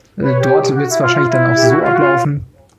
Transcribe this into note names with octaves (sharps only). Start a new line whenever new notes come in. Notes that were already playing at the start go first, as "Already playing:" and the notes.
B4 C#5
G4
G4
G4
F#4
E4
F4
F4
E4
G4
F#4
F4
F#4
F4